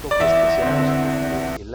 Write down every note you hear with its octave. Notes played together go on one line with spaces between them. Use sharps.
D5
E2 E5
D3 C4